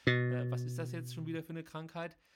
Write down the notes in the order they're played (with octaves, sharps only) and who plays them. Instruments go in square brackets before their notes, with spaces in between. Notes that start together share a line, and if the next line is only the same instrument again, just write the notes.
[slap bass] B2